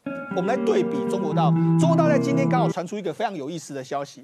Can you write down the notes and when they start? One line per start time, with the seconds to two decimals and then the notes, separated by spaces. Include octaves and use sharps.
0.06 C#4
0.31 G3
0.57 A#3
0.82 G3
1.07 G3
1.32 E3
1.56 E3
1.81 C3
2.05 A#3
2.31 E3
2.57 G3